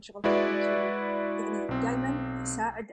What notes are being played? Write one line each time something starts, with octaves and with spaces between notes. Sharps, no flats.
G#3 E4 F#4 B4 D5 E5
B1 C4